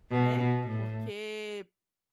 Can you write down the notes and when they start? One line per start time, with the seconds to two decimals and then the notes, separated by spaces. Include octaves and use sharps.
0.11 B2
0.39 B2
0.68 A2